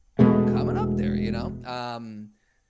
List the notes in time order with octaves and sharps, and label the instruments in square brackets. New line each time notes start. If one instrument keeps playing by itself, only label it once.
[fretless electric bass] E1 B2 G#3 A3